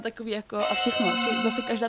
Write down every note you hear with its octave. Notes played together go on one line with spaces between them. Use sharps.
C5 D#5 F#5 E6
A#3